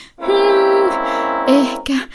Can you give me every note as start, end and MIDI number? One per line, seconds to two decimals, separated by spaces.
0.21 1.80 56
0.21 1.80 58
0.21 1.80 60
0.21 1.80 61
0.21 1.80 64
0.21 1.80 70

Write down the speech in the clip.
hmm, ehkä,